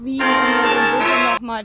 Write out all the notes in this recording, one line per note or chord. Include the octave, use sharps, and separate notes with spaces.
D#3 C4 F4 A4 A#4 C6
G#2 C#3 A#4 A5
F3 F4 C5 C#5 E5